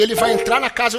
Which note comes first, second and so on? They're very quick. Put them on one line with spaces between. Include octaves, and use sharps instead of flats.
A4 F5 A#4 G4